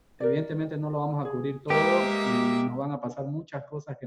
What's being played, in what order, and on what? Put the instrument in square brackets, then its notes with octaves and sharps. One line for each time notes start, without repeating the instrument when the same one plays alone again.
[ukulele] A#4 D5
G#4
[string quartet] G#3 A#3 E5 [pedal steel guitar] G4 [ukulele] A#4 B4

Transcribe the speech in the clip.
evidentemente no lo vamos a cubrir todo y nos van a pasar muchas cosas que